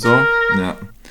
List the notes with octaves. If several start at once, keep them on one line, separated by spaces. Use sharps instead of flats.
A#4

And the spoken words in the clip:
so. Ja.